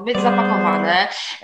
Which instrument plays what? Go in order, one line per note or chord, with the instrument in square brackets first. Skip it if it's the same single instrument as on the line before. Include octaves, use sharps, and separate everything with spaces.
[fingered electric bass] G3 [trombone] B3 [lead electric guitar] G#4 D5 [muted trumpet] C5